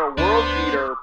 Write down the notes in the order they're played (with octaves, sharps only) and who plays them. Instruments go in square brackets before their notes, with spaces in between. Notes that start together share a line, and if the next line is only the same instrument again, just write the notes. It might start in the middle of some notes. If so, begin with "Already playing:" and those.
[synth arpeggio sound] D2 [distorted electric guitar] B3 B4 [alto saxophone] D4 [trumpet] C5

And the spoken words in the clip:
a world beater,